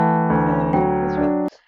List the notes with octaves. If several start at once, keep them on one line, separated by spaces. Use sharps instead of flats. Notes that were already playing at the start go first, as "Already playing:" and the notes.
Already playing: E3 A3 E5 F#5 G5 A5
D2
F#3 G5
D4